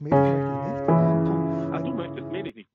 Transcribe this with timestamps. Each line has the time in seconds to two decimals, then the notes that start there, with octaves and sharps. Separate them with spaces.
0.12 C#3 C#4
0.88 E3 E4